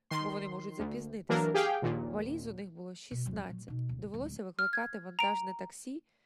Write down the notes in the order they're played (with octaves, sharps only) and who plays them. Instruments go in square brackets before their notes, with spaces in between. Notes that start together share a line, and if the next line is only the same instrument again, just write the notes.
[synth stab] D#3 C6
D2
E3 F#3 A#3 D4 A#4
G4 G#4 F5 G5
A#1 D#2 A#2
[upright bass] B2
D1 F#2
A#2 F#3
B2 D#4
D1
D1 C#2
[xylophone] F6
G#6
A#5 D7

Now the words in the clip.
бо вони можуть запізнитися. Валіз у них було 16. Довелося викликати вантажне таксі